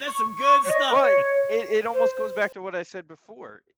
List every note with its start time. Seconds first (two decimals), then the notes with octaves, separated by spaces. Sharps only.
0.07 C#6
0.39 C#6
0.65 C#5
0.69 D#5
1.01 C#5
1.93 C5